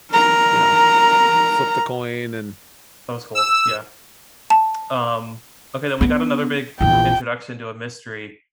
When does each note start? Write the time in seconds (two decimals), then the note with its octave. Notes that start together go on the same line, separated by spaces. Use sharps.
0.12 A#4 A#5
3.35 E6
4.50 A5
6.01 B3 D4
6.81 A#1 E2 G5